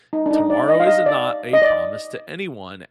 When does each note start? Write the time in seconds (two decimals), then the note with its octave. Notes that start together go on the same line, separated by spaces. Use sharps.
0.13 D#4
0.26 D4
0.31 D#4
0.50 D5
0.68 D#5
0.80 F5
0.87 D#5
1.06 D5
1.53 D#5
1.62 D5